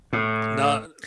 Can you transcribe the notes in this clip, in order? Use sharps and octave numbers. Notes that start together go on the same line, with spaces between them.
A2